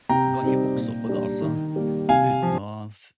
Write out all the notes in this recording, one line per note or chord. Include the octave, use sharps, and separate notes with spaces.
C3 G5 A#5
G3 C4 D#4
A#2
G3 D4
D#3
G3 A#3
C3 F5 G#5
F3